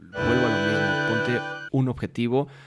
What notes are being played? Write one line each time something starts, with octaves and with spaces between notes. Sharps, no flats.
D3 E4 B4 D5 G5 F#6 G6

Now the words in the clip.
Vuelvo a lo mismo, ponte un objetivo.